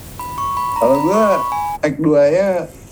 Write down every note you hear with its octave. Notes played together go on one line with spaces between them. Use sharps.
B5
C#6
B5
A#5
B5
C#6
B5
G#5